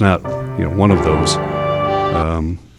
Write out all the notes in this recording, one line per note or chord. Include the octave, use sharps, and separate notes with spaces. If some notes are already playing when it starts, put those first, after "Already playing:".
C3 D5
D2 G2 F3 G4 D5
D5
G4